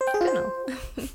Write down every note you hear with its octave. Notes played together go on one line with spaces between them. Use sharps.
C5
G5
G#4
F4
C5